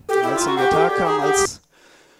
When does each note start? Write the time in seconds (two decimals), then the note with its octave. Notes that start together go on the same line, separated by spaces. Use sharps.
0.09 G4 A4
0.23 E4 D5
0.35 F4
0.41 F#4 A#5
0.57 G4 F#5
0.72 G4 A4
0.89 G4 D5
1.04 G#4 A#5
1.21 G4 F#5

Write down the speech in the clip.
Und als dann der Tag kam, als